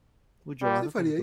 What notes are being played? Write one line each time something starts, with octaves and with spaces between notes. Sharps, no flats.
G3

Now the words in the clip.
O Jordan. Você faria como